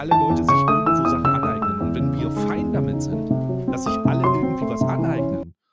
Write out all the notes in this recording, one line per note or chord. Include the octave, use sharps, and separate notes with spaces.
E3 A5
E2
C#3 C#6
A3 D#6
E3 E6
E2 D#6
C#3 E6
A3 D#6
G#3 E6
E2
C#3
D#4
G#3
E2
C#3
D#4
A3
C3
F#3
C4
A3 D#6
C3
F#3 C6
C4
A3
C3
E3
C#4